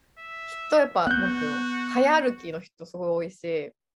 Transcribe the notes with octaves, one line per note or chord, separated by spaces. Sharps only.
E5
B3 F#4 F#6 G6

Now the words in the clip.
人やっぱなんていうの早歩きの人すごい多いし